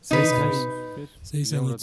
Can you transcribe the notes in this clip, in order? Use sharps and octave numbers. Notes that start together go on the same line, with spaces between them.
D#4 B4